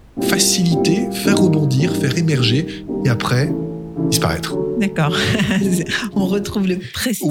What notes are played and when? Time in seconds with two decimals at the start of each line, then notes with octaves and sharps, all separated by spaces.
0.17 A#2 G3 C4 E4
0.71 A#2 G3 C4 E4
1.24 G#2 E3 G3 A#3 D#4
1.78 G#2 E3 G3 A#3 D#4
2.33 G2 D#3 G3 A#3
2.87 G2 D#3 G3 A#3
3.42 C#3 E3 A3
3.96 C#3 E3 A3
4.49 D3 F#3 A3
5.04 D3 F#3 A3
5.59 C#3 F3 G#3
6.12 C#3 F3 G#3